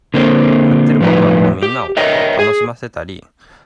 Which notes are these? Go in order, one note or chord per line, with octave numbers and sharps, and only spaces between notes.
D3 A#3 C4
A2 F3 G3 D#4 B4
G4
A#4 C#5 D#5 E5 G5
G#4